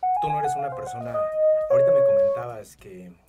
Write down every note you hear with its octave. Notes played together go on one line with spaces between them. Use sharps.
F#5
G#5
G#5
F#5
F5
C5
F#5
D#5
D#5
C#5